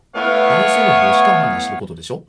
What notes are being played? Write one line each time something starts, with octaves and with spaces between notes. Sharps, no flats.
A3 B3 E4 B4 C#5 F5